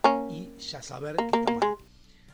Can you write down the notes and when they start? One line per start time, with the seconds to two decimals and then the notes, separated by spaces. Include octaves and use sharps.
0.04 A#3 C#4
1.18 A#3
1.33 A#3
1.47 A#3
1.62 G#3